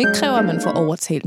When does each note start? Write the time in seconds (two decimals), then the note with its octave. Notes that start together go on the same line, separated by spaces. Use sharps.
0.03 F#2 G#3 G6
0.36 A#3 D4 D#4 A4 F5
0.63 C#5 B5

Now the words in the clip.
ikke kræver, at man får overtalt